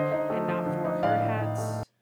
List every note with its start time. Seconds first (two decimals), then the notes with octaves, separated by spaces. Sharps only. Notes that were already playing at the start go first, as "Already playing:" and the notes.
Already playing: D3 C5 D#5
0.12 D#4
0.30 A3
0.48 F3
0.66 D3
0.85 D#4
1.03 A2 D5 F5
1.21 A2
1.39 D#4
1.58 A3